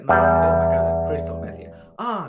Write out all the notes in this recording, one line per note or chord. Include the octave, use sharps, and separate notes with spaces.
E2 G3